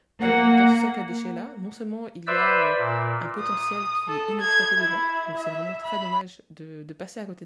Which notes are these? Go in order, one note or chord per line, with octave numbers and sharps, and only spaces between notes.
A#3 F#5
B4 C5 D5 E5 E6
A#2
D#6
A4
G#6
E4
E5
B5